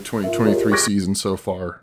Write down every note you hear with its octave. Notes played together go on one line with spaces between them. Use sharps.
F4 A#4 E5
F4 G4 G#4 A#4 C#5 D#5
C#6 D6 F#6 G#6 A#6 D7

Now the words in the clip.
2023 season so far.